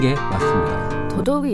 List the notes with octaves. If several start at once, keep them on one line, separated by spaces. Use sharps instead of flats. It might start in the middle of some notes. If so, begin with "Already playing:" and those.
Already playing: F3 C5
A#2 G4 A#4
F4
D3 D#4 G4
G2
G2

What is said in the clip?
게 맞습니다. 더더욱이